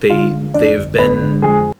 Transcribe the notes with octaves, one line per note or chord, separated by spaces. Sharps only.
D3 F4 F5
G#3
F2 D4 D5
G1
G1 B3 B4
D3
F2 G#3 G#4